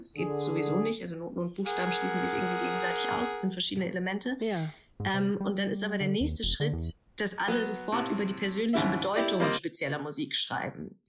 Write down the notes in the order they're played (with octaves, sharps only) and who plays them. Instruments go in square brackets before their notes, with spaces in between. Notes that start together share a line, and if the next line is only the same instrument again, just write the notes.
[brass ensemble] D3 G#4
[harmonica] G#4 A#4 F#5
[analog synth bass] G#2
C3
G3
D3
D#2
E1
D3
E2
[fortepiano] F#3 B3
A2 C3
D#2 G#2 C#3 E4 E5
E4 G4 D5
G3 A#3 C4 C5 D#5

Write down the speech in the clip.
Es geht sowieso nicht. Also Noten und Buchstaben schließen sich irgendwie gegenseitig aus. Es sind verschiedene Elemente. Ja. Ähm, und dann ist aber der nächste Schritt, dass alle sofort über die persönliche Bedeutung spezieller Musik schreiben.